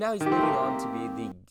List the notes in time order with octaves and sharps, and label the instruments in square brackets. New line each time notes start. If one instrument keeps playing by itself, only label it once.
[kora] D#3
G4
C4
A3
A#3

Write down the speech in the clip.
now he's moving on to be the